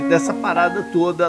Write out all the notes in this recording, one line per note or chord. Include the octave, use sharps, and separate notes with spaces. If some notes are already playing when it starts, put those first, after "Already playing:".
Already playing: C#4 F5
A#3
G#5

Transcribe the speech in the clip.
dessa parada toda.